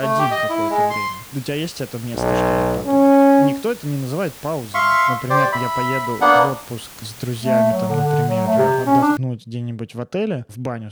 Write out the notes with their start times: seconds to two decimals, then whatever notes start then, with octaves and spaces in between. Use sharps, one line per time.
0.02 A3
0.19 G4
0.31 D#5
0.49 E4
0.70 G#3
0.90 C6
2.15 B1
2.86 C#4
4.74 E5 F5 C6 C#6
5.30 G4 C5 D5
5.52 E5 B5
6.21 A#3 B3 D4 F#5
7.43 A3
7.72 F#3
7.89 D3
8.01 D3
8.27 F#3
8.47 A3
8.58 C3
8.86 C#4
9.02 D4